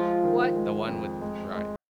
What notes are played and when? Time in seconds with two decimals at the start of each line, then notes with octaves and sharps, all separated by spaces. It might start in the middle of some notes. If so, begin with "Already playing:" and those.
Already playing: F3 G#3 F4
0.24 D#3
0.56 G#3
0.88 F2
1.21 G#3
1.55 G#3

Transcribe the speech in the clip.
what? The one with right?